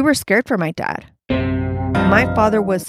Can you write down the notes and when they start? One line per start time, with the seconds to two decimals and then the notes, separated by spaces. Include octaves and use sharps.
1.30 A#1 F#2 C3 C4
1.95 G2 F3 D#4 F5